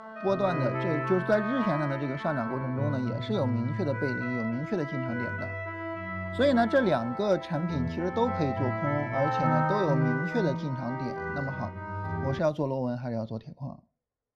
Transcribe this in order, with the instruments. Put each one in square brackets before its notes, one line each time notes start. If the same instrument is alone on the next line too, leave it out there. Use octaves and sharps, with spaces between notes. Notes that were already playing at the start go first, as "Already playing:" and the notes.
Already playing: [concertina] A3
D#5
[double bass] C3
[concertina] E4
A4
A3
D#5
E4
A4
A3
[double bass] C3 [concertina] E4
[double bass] A2 [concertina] B4
[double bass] B2 [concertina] E5
[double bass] A2 [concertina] E4
[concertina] E4
B4
E5
E4
E4
[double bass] G2 [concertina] B4
[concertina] E5
E4
[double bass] F#2 [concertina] E5
[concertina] E4
A4
C4
E5
E4
[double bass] E2 [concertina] A4
[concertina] C4
[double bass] F#2
[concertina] E5
[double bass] A2 [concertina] E4
[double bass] B2 [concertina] A4
[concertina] C4
[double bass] D#3 [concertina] D#4
[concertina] G4
[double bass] D#3
[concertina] B4
[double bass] E3 [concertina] D#4
[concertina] D#4
G4
[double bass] E2 [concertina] B4
[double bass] F#2 [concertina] D#4
[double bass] G2 [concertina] D#4
[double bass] E2 [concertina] G4